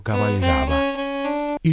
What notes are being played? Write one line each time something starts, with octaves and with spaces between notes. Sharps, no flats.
B3
C4
C#4
C#4
D4